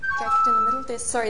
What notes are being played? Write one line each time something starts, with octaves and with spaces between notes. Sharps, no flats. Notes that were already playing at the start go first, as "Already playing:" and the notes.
G6
C#6
G#5
E6